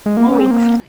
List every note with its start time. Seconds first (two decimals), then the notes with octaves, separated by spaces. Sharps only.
0.06 G#3
0.17 A#3
0.29 C#4
0.40 C4
0.51 A#3